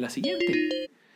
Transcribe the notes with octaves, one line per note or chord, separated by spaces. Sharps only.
C#5
F4
D#4
C5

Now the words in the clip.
la siguiente.